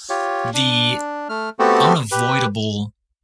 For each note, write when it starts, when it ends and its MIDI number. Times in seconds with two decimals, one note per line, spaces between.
0.10 0.50 65
0.10 0.50 67
0.10 0.50 73
0.54 1.28 62
1.29 1.49 57
1.29 1.49 89
1.59 1.93 57
1.59 1.93 59
1.59 1.93 60
1.59 1.93 66
1.59 1.93 67
1.59 1.93 69
2.12 2.46 67
2.12 2.46 71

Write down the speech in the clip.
the unavoidable